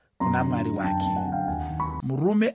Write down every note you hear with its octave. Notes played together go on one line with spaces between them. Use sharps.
F#2 A#5 C6
D3
F#3
F#2 G5 A5
G5 A5
F#2
F#5 G#5
D3
F5 G5
D#2 F#5 G#5
D#3
B5 C#6